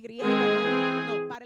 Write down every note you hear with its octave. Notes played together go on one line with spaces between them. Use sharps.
D#3 G#3 C4 G#4
E3 C4